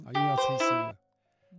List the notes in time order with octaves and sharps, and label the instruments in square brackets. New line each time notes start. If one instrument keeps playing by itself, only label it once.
[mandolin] G4
C5
E4